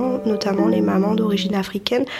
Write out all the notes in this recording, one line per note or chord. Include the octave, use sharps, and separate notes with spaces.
G3 A4
A4
F#3
E4